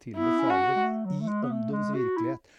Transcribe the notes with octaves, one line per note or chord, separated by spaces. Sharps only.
B3 E4
C#4
F#4
G#3
A3
F#3
A3
G#3
B3
A3
G#3
F#4
E4